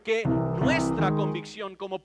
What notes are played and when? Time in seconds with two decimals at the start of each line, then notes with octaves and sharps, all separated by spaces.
0.25 C2 C3 E3
0.61 C2 C3 E3
0.98 D#3 G#3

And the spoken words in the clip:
qué nuestra convicción como